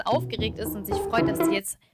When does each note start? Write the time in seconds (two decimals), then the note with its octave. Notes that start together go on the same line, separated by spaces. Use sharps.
0.12 B2
0.39 E2
0.65 D#3
0.91 D#2 G4
1.18 C#3 E3 E4
1.40 E4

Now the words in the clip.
aufgeregt ist und sich freut, dass sie jetzt